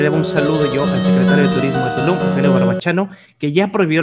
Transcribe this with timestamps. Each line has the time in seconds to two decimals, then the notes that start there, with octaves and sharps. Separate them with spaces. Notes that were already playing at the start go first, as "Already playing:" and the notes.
Already playing: F#3
0.13 E2
0.36 A3 C#5
0.45 D#5
0.54 C#5
0.59 D#3 D#5
0.71 C#5
0.79 D#5
0.82 F#2 C#5
0.96 D#5
1.04 F#2 C#5
1.22 C#5
1.28 D#2 B4
1.44 D#5
1.51 D#3
1.58 E5
1.74 D#2 F#5
1.97 D#3
2.20 F#2
2.44 F#3
2.56 G#5